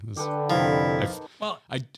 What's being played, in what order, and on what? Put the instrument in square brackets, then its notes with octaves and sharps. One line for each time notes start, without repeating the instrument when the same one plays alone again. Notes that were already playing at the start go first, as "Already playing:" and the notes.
[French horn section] D3 [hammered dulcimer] G4 A4 B4
[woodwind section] F2 C3 E4 [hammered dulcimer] D#3 [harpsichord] F3